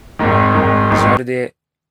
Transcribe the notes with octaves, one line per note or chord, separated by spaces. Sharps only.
G#1 G#2 D#3
G#1 G#2 D#3
G#1 G#2 D#3